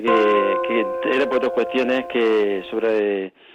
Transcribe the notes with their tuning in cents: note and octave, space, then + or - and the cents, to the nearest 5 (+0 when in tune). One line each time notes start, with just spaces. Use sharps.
F4 +0 C5 -5 F#5 +0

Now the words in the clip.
que, que era por dos cuestiones que sobre